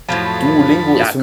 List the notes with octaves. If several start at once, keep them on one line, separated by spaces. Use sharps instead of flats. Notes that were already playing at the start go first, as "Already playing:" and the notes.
F2 A2 F3 F#3 A5 B5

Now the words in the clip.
Duolingo ja, ist für komm.